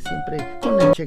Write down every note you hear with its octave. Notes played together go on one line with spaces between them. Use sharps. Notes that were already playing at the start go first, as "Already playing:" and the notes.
F#5
F4
A#3 C#4
E2 G2 C#4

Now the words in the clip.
siempre con el Che